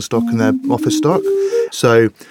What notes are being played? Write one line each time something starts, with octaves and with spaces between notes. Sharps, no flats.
A#3
C4
C#4
D#4
G4
G4
A#4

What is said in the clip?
stock and their office stock. So